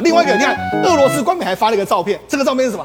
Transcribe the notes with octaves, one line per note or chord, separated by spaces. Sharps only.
A3 C#4
F#3 G#5
C#4 F#4
F#2 F#5
D#3 G#3 D#4 G#4
F#2 E5
C#3 E3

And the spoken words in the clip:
另外一个，你看俄罗斯官媒还发了一个照片，这个照片是什么？